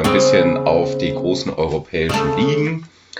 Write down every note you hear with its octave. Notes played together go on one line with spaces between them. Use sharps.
C#3 B3 C4
C#3 A3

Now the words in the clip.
ein bisschen auf die großen europäischen Ligen,